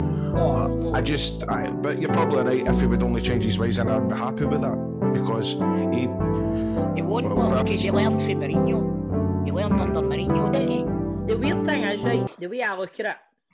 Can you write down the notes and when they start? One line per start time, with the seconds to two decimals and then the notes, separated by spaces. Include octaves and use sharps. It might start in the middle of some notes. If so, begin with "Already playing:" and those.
Already playing: E2 D3 G3 D4
0.34 A1 A2 E3 B3 E4
0.91 A1 A2 E3
1.50 C3 G3 D4 F#4
2.09 A2 G3 C4 F#4 A4
2.67 B1 B2 F#3 B3
3.26 G1 G2 F#3
3.84 B2 A3 C4
4.42 E2 B2 A3 C4
5.02 C3 G3 D4 A4
5.59 G2 F#3 C4 E4 A4
6.18 A1 G2 E3 A3 E4
6.76 G2 E3 G3 C4
7.35 A1 G2 F#3 A3 C4
7.93 G2 D3 A3 C4 G4
8.52 A1 G2 E3 G3 C4
9.10 F#2 D3 A3
9.69 D2 C3 G3
10.27 E2 D3 G3 B3 E4
10.86 A1 G2 E3 G3
11.44 A2 G3 D4 A4
12.03 B2 G3 C4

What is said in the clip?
No, But there's no. I just, I, but you're probably right. If he would only change his ways, then I'd be happy with that because he. It won't Well, look fair- because he learned from Mourinho. He learned Hmm. under Mourinho, didn't he? the weird thing is, right, the way I look at it,